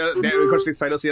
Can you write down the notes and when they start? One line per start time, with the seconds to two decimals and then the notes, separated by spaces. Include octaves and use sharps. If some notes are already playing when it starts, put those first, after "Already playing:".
0.15 F#4
0.23 A3
0.31 G4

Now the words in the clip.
det er kanskje litt feil å si.